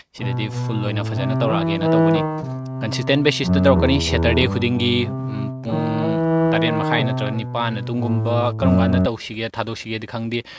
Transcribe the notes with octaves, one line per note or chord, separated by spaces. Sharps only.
B2
B2
A2
C3
E3
E3
D#3
C3
F#2
E2
E2
G2
G2
C3
D#3
E3
D#3
C3
B2
A2
F#2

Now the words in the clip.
ꯁꯤꯗꯗꯤ ꯐꯨꯜ ꯑꯣꯏꯅ ꯐꯖꯅ ꯇꯧꯔꯛꯑꯒꯦꯅ ꯇꯧꯕꯅꯤ ꯀꯟꯁꯤꯁꯇꯦꯟ ꯕꯦꯁꯤꯁꯇ ꯇꯧꯔꯛꯀꯅꯤ ꯁꯦꯇꯔꯗꯦ ꯈꯨꯗꯤꯡꯒꯤ ꯄꯨꯡ ꯇꯔꯦꯠ ꯃꯈꯥꯏ ꯅꯠꯇ꯭ꯔꯒ ꯅꯤꯄꯥꯟ ꯑꯗꯨꯒꯨꯝꯕ ꯀꯔꯝ ꯀꯥꯟꯗ ꯇꯧꯁꯤꯒꯦ ꯊꯥꯗꯣꯛꯁꯤꯒꯦꯗꯤ ꯈꯪꯗꯦ